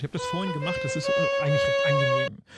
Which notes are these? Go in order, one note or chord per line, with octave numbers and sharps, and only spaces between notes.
B4
C5
C#5
C#5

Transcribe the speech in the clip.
Ich habe das vorhin gemacht, das ist äh, eigentlich recht angenehm.